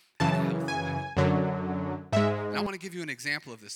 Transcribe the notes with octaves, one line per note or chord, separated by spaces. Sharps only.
F#2 C#3 E3 A5
G#5
F#2 D3 F#3
G#2 G#3 E5